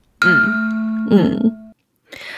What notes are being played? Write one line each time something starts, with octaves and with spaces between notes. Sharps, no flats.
A3 F6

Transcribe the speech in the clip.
嗯，嗯，